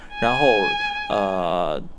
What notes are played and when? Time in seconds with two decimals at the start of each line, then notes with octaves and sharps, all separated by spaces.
0.14 G#5